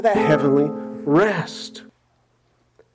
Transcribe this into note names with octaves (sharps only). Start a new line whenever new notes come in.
A3 C4 G#4 A4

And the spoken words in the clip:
that heavenly rest.